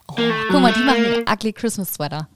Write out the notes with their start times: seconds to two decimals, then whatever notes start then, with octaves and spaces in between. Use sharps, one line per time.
0.18 A#3
0.30 A3
0.49 F#3
0.68 A3
0.87 A#3